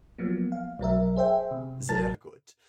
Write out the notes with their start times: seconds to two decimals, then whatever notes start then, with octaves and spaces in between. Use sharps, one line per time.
0.18 F3 F#3 A#3 B3
0.52 F5
0.79 B1 F#3 A#4 E5
1.16 G#4 C5 E5 G5
1.51 C3
1.89 A1 F#3 A#4 A5 A6